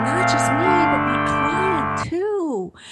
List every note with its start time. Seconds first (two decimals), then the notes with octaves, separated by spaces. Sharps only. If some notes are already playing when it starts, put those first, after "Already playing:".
Already playing: A#2 A3 C4
0.20 F5
0.64 G2 D3 A3 D4 F5
1.07 G5
1.51 G2 D3 A3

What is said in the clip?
Not just me, but my client too.